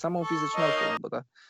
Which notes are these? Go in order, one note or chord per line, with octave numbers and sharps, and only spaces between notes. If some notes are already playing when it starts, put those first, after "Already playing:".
A4 C#6
A#3 C#4 D#4 D#5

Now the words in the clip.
Samą fizycznością, no bo ta